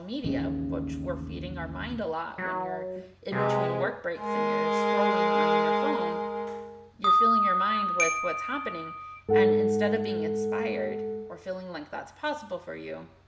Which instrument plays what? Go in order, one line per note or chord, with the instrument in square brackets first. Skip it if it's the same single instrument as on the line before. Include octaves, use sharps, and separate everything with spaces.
[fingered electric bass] A1 D#2 C#3
[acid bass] F#3
[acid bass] C3 [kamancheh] G#3 B4
[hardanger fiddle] G#3 A#4
[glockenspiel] D#6
D7
[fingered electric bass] G#2 [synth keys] A4 F#5